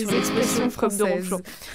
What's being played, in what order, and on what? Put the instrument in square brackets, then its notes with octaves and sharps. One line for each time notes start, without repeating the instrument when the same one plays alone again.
[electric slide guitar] F3 G#3 C4 D#4